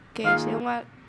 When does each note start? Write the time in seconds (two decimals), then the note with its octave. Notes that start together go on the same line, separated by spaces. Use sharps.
0.24 D#3 A#3 F4 G#4 F5